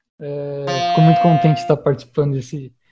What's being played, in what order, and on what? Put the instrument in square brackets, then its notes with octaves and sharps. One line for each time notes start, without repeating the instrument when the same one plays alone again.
[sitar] F3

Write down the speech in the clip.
É, fico muito contente de estar participando desse